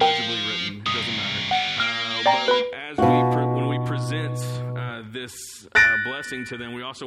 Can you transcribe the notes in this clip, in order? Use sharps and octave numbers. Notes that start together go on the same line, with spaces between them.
F3 A#4 G5
G2 C3 D#6
G3 B3 F#5
A#3 F6
D5 G5 A#5
B4 B5
B2 D#4 F4 F#4
F#6 A6 A#6 D7